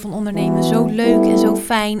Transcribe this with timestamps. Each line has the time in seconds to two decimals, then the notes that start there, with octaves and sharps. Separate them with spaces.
0.33 E3 B3 F#4
1.02 G3 B3 E4 A4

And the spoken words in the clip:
van ondernemen zo leuk en zo fijn.